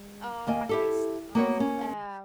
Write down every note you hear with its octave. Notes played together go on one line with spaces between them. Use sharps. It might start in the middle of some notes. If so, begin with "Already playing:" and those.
D#2 A#3 D#5 G#5
E4 G4 A4
A#3 B3 F#4 C#5
C#4